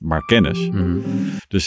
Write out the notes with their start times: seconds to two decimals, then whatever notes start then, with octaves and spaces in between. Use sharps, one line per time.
0.18 D6
0.45 F3 G4
0.80 C4 G4
1.04 A2 D#3 G3 C4 C#4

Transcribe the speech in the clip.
maar kennis. Mhm. Dus